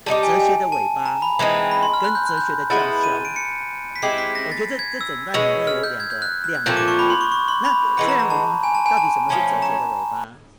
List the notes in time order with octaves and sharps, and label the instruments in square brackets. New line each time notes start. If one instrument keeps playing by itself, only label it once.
[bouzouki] G3 C4 D#4 G4 [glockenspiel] A5
[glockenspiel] G#5
G#5
A5
A#5
B5
[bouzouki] E3 G#3 C4 D#4
[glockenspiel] B5
C6
F6
F#6
G6
F#6
G6
[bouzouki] G#3 B3 E4 [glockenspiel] A6
[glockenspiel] D#7
D7
C#7
B6
[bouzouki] G#3 C4 E4 G4 [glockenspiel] C7
[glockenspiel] B6
A#6
A6
G#6
E6
[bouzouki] B2 G#3 C#4 [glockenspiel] E6
[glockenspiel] F6
G6
G#6
G6
F#6
F#6
G#6
[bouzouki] A#2 F3 A3 C4 [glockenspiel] G6
[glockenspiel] D6
C#6
B5
C6
C#6
C#6
C6
B5
[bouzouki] E3 G#3 B3 [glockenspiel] B5
[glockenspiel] A#5
A#5
A5
G#5
A5
G#5
A5
[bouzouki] F3 A3 C#4 [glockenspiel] A5
[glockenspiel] A#5